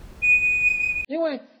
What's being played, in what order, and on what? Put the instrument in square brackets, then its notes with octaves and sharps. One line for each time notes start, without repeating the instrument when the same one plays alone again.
[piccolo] D#7